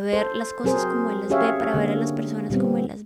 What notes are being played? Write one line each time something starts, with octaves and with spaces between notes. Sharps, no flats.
A4 C5
F#3 C4 G#4 A#4 C5
C#4 G4 G#4 C#5 E5 F5
D3 A#3
A#2 G3 B3 C4